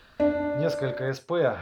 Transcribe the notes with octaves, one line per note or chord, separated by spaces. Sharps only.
D4